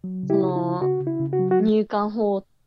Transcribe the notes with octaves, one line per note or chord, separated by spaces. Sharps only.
F#3
C#3
E4 G4
C#3
E4
C#3
C#3 F#4
C#3
E4
C#3
F#4
F#3
F#4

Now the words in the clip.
その、入管法